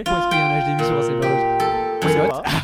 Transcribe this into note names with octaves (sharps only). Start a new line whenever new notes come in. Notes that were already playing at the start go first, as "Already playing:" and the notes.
F4
G5
A#2
G4
A4
F#2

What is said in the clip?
Pourquoi est-ce qu'il y a un HDMI sur un CyberDogs Why not.